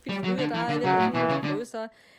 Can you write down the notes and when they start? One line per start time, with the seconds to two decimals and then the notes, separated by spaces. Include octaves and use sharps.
0.09 G3
0.24 F#3
0.38 D3
0.54 E3
0.69 D3
0.84 C#3 F#3
0.99 A2
1.14 B2 E3
1.29 C#3
1.44 D3